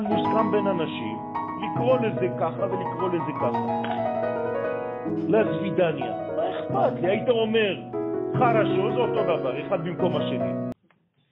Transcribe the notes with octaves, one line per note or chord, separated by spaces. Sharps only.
F#5
G#2 D#3 G#3 B3 E5 G#5
G#5 B5
A#5 C#6
A#5 C#6
A#5 C#6
G#5 B5
C#2 B2 A#3 E5 G#5
E5 G#5
B4 D#5
A#4 C#5
G#5 B5
A#5 C#6
B5 D#6
A#5 C#6
C#6
A#2 A#3 G#5 B5
F#5 A#5
E5 G#5
G#5
F#5
E5
D#5 F#5
E5
B4 D#5
A#4
B4
C#5
B4 D#5
G#2 E3 G#3
C#5
B4 D#5
F#5
E5
D#5
A#4 C#5
D#5
C#5 E5
B4 D#5
C#2 B2 A#3 B4 D#5
F#5
C#5 E5
E4 G#4
F#4
C#2 C#3 G#3 E4
F#4
E4
F#4
E4
F#4
F#4 A#4
C#5 E5
B2 F#3 B3 B4 D#5
C#5
B4 D#5
C#5 E5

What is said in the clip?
מוסכם בין אנשים, לקרוא לזה ככה ולקרוא לזה ככה. לזווידניה, מה אכפת לי? היית אומר חרשו, זה אותו דבר, אחד במקום השני.